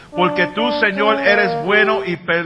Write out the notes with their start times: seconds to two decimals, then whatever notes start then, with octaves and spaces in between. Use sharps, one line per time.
0.14 D4
0.58 D4
0.96 C#4
1.27 A#3
1.68 G4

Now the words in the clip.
porque tú, Señor, eres bueno y